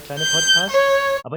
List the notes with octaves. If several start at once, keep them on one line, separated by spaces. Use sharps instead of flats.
G6
C#5